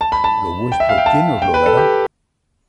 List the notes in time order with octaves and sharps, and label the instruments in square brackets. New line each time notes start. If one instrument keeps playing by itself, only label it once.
[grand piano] A5
B5
A5
G5
E5
F5
G5
A5
G5
B4
A4
G4